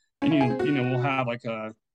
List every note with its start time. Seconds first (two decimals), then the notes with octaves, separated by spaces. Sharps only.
0.22 C#4
0.31 E4
0.41 G#4
0.50 C4
0.59 F#4